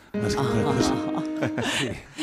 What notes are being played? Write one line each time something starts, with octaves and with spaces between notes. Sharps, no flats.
G#3
A#3
A#3
C4
D#4